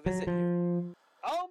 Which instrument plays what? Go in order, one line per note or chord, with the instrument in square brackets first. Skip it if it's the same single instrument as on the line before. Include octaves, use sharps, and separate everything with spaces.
[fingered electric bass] F#3
F3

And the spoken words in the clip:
visit you. Oh